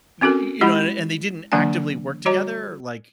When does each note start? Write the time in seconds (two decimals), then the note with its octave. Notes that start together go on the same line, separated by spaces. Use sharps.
0.21 C4 C#4 F#4 A4 A#4
0.61 G#3 E4 G4 F#5 B5
1.52 D3 E3 F#3 A#3 D4 G#5
2.26 G3 F#4 C#5 D#5 A#5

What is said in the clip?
you, know, and, and, they didn't actively work together. Like